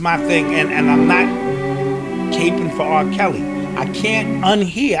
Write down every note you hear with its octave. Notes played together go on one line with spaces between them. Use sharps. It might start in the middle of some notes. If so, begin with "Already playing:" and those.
G3 D4 F#4
F#3 B3 D4 G4
C#3 F#3 C#4 G4
F#3 B3 E4 G4
G3 C#4 F#4
D3 G3 C#4 F#4
C#3 F#3 A3 C#4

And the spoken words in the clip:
my thing, and and I'm not caping for R. Kelly. I can't unhear.